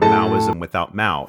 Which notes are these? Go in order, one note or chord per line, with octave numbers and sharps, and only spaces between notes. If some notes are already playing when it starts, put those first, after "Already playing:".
A2 A4 A5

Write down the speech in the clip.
Maoism without Mao?